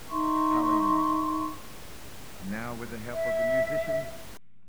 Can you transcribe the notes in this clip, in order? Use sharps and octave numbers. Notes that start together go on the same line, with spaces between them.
D#4 E5 C6 C#6
E5